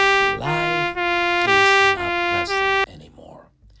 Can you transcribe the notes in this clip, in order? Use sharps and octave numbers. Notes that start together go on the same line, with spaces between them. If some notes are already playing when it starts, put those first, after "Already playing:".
Already playing: G4
F4
F4
G4
F4
G4